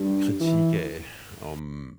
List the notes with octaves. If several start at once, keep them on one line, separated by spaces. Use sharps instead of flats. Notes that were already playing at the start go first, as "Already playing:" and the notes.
Already playing: G2
E3